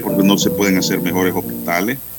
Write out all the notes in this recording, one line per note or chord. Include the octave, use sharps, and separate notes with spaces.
D#3 F#3 A#3 D4 D5
F#2 B4
D#3 F#3 A#3 D4
G#2
F3 A#3 D4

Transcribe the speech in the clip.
Porque no se pueden hacer mejores hospitales,